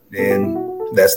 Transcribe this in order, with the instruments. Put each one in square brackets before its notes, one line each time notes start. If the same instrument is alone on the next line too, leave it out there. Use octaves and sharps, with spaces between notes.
[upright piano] B2 G3 A4
G4
E4
F#4
F#4
A4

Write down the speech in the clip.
and that's